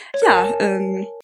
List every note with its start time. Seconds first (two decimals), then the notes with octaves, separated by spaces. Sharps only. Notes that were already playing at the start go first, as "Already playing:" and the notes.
0.14 C#5
0.22 A#4
0.30 G#5
0.38 A5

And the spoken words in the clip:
ja ähm,